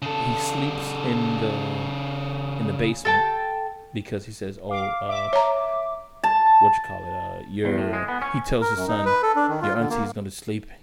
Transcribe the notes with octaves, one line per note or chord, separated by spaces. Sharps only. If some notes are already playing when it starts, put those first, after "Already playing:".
C#3 A4
A4 G5 A5
F5 D6
E5 D6
C#5 A#5
A5
E2
A2
G#3
B3
C#4
A#4
F#2
D#4
B4
A4
D4
D#3
F4
D3
A#3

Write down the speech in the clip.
he sleeps in the in the basement because he says, "Oh, uh what you call it? Uh your he tells his son, your auntie is going to sleep